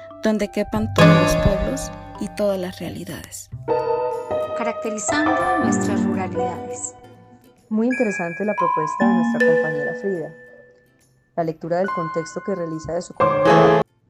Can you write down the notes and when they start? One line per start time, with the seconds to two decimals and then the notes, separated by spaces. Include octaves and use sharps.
0.98 E3 D4 C#5 D#5 A5
3.68 A#4 B4 D#5 A5
4.31 D#5
5.08 E5 A6
5.26 C5 F#5 G5 D6
5.61 G2 A#2
6.35 B4 F#5
7.91 G#6 D7 D#7
8.58 B5 C6
9.00 A#3 G#5 A6
9.40 B4 A6
11.84 C6 F#6
13.20 C5 C#5 C6 D6
13.45 E3 A3 A#3 G#4 C5 G#5